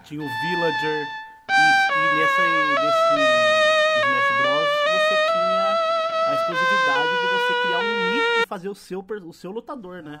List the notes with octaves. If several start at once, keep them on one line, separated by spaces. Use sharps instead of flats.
A5
G5
C#5
E5
D#5
C#5
D5
D#5
E5
E5
C5
B4
A#4